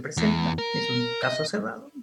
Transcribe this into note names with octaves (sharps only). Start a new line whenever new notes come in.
E2
A#4
D#5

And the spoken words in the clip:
presenta, es un caso cerrado